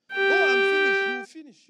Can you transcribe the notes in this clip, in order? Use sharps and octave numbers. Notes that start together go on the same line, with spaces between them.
G4 G5